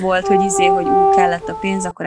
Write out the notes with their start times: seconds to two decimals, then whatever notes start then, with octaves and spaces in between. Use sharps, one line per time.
0.23 G4
0.53 G4
0.83 G4
1.43 A4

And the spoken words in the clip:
volt, hogy izé, hogy ú, kellett a pénz, akkor